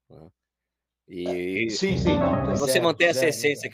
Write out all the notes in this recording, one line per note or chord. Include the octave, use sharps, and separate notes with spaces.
C2 F2
F2 D4
C4 D#4 C#5 E5
C2 G2 C#4 D#5